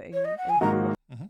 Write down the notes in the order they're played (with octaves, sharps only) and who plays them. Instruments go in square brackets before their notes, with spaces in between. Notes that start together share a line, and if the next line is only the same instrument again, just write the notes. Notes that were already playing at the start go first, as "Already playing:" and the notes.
[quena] C#5
D#5
F#5
G#5
[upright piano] G#2 D#3 A#3 F#4 D#5 [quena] A#5